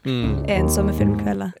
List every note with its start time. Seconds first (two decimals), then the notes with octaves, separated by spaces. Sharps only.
0.20 C#2
0.52 D#2
0.96 G#2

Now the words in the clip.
Mm. Ensomme filmkvelder.